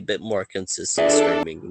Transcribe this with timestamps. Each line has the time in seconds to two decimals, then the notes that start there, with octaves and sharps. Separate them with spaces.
0.98 D4 G#4 A4 D5 E5